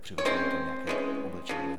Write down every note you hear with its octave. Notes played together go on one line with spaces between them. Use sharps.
C#5
E3 G#3 C4 C#4 C5
E3 G#3 C#4
C#3 F3